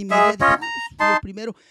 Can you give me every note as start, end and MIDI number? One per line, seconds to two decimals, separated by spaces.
0.11 0.30 56
0.11 0.30 68
0.11 0.30 76
0.41 0.54 61
0.41 0.54 65
0.41 0.54 73
0.41 0.54 75
0.62 0.86 82
1.00 1.17 63
1.00 1.17 81
1.00 1.17 84